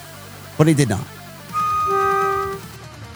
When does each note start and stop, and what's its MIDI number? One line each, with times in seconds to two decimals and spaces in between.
1.54 2.42 87
1.87 2.53 67